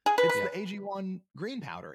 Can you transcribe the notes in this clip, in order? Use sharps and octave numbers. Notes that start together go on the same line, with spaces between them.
G#4
B4
B4